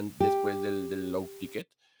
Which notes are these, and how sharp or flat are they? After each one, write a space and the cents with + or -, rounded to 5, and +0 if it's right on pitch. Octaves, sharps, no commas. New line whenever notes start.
G4 +5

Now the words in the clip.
después del, del low ticket.